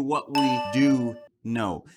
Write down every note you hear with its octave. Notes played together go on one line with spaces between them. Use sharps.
D5 A5 F#7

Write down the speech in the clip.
what we do know.